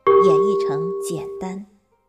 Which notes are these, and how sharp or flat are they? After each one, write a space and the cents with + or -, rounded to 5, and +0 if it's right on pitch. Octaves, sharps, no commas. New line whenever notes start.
G4 +15 A#4 +0 C#6 +0